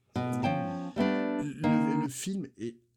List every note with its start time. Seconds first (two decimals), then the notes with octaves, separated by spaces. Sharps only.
0.16 B2
0.43 F3 C#4 G5 A5
0.96 G3 A3 B3 D4
1.63 D#3 A#3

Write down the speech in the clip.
Hmm. Le, le, film est